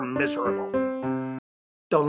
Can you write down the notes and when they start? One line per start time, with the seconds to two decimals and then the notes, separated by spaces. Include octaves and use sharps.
0.16 D4
0.45 G3
0.74 C4
1.03 C3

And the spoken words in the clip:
miserable. Don't